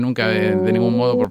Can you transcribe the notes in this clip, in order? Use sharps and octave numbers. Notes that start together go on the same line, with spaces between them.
F#3
B3